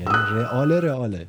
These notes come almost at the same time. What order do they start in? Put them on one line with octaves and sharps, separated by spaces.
E6 D#6 F#6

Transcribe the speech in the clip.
یعنی رئال رئاله.